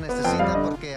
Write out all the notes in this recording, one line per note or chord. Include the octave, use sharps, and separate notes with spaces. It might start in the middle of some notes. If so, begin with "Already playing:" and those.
B3
F2 G5
G3 F5
D3 D#5